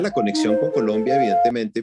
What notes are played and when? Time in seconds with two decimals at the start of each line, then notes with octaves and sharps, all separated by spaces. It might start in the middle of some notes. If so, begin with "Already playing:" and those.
0.12 F5
0.32 D#4
0.47 C5
0.72 A4
0.91 A4
1.08 F5
1.29 F5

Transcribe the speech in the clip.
la conexión con Colombia, evidentemente,